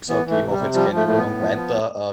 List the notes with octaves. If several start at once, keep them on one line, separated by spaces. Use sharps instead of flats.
E3 B3
E3
A3
C3
G3
C3
F3 G3
F3
A3
A2 A3
B3
A2
F3
F3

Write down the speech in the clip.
gesagt, ich mache jetzt keinen Übergang weiter.